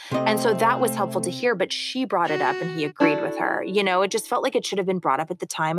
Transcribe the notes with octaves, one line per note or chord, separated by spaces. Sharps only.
C3 A3 C4 D#5
F#4
D4 E4 F#4 A4